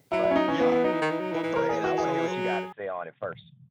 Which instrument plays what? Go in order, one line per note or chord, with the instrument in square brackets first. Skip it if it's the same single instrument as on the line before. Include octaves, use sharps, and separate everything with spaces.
[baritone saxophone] F#3 [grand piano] E4
[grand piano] E4
C#4
D#4
[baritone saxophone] E3 [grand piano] C#4
[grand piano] B3
B3
[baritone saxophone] F#3 [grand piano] D#4
[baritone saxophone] E3
D#3
E3
F#3
E3
E3
[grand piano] A#4
G#4
F#4
G#4
[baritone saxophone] F#3